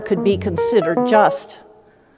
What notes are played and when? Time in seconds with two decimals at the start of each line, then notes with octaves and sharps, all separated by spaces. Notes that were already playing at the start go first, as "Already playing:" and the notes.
0.17 A#3
0.33 F#2
0.58 A#4
0.82 E5
0.97 B3
1.14 C#5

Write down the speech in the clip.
could be considered just.